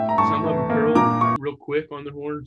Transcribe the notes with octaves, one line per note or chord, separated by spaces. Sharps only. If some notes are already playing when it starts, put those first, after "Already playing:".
Already playing: A2 E5 G5
A#5
A2 A5 C#6
E3
A#3
A#2 A#5 D6
C#6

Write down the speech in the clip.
Some of them curl real quick on the horn.